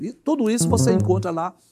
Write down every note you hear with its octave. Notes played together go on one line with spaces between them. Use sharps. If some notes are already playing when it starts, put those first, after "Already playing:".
E3
F#2
C3
F#3
G#2